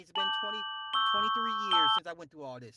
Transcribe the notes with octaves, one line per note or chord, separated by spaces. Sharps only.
A5 D6 G6 F#7
C#6 E6 G6 G7
A5 E6 G6 G7